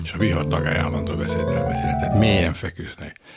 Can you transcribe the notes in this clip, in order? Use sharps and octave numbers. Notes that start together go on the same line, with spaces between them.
D3 C5
D3
A#3 B4
F2
A3
E3
A#4
A3 B4
C5
C3 C#5
F5
D2 F#5
G5
D2 F#5
E5
F#3 D#5
D5
F#3 C#5
B4